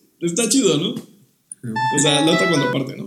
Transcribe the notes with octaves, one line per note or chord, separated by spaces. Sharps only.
A5
C#4
E5
B4